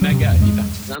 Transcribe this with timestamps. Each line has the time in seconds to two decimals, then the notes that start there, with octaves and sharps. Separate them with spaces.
0.02 F#3
0.12 C3
0.22 G2
0.32 E2
0.42 G#3